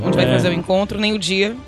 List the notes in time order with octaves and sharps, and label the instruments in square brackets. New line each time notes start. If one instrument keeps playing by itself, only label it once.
[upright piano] F2 C3 D#3 G3 C4